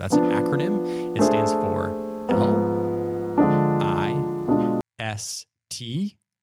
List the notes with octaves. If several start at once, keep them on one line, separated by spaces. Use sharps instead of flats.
F3 B3 D4
A3 D4 G#4 C5 E5
G#2 F3 B3
D3 F3 G#3 D4
B2 G#3 D4 F4